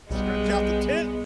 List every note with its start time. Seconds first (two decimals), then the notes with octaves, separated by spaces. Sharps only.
0.10 B1 G3 G#3 B3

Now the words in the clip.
Stretch out the tent,